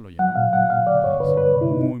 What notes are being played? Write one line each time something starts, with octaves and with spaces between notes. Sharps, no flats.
F#3 F#5
A#2 F5
F#3 F#5
A#2 F5
D3 D5
G2 C#5
D3 B4
G2 B4
C3
E4
C3 D#4